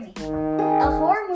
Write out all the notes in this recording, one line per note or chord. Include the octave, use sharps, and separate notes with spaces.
D#3
G#4 G5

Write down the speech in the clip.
me: a horror